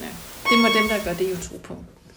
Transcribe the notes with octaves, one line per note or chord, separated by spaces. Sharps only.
C#6